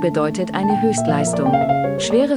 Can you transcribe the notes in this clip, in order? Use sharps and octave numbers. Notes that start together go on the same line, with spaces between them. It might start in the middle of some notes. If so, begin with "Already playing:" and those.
Already playing: D3 A5
A3
A3
D3
A5
A#2 G5
A#2
E5
F3 F5
E5
A#3
D5
C#3 G5
F5
E5
C#3 F5
G3 C#5
C#5
A#3
D5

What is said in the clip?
bedeutet eine Höchstleistung. Schwere